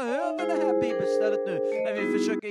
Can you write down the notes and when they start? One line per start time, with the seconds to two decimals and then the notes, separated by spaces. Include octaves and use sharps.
0.06 C#5 D5 G#5
0.20 D#4 E5
0.39 G#3 E4 F4 G#4 C5 G#5
0.88 D4 G#4 A#4 C5 G5
1.72 A3 C5 D#5
1.95 G3 B3 D#4 E4 F#4 G#4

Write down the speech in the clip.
över det här bibelstället nu när vi försöker